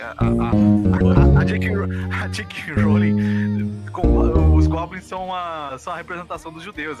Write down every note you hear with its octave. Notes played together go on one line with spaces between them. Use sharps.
A#1 A#2
G#2
F#2
F#2
C#2 C#3
F#2
G#2
A#1 A#2
D#2 D#3